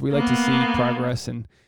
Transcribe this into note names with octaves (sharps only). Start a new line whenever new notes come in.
A#3 B3